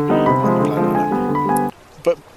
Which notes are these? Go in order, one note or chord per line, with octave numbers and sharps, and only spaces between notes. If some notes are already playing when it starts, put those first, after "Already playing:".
Already playing: D3
G3 B3 D#4
C3 B5
F3 G#3
D3
F3 G#3 C4
D3 G#5
G3 B3
D3
B5
G3 B3 G#5